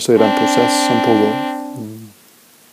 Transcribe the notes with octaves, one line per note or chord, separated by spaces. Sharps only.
C4 D4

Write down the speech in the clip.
så är det en process som pågår. Mm.